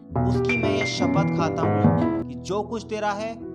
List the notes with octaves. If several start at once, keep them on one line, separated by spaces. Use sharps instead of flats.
B1
G4
D7
G2
C7
F#2
E3
G2
G#2
E2
E4